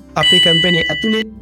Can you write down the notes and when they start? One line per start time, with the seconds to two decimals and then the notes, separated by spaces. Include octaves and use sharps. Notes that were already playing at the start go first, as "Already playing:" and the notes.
0.21 B6 F#7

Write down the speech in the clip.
අපේ කම්පනය ඇතුළේ